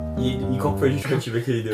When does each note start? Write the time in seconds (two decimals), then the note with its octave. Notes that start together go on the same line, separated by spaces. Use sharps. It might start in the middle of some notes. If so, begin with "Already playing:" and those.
Already playing: D#2 D#5
0.17 G3
0.42 G2
0.68 G2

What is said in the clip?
E, e qual foi a justificativa que ele deu?